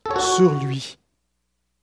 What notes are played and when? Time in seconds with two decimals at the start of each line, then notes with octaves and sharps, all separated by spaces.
0.06 A4
0.11 C#5
0.16 F#4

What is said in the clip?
sur lui.